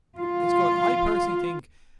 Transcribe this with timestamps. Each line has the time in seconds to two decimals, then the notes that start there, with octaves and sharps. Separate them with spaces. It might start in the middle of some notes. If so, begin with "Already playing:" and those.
0.18 F4